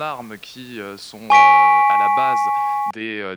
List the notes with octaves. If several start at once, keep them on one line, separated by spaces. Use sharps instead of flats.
G#5 C#6 B6 D7